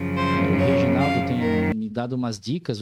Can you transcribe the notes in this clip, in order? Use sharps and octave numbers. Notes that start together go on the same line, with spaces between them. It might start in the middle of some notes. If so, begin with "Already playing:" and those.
Already playing: F#2 C#3 F3
C5
C#5
F5
F#2 D#3 A#4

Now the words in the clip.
É, o Reginaldo tem me dado umas dicas.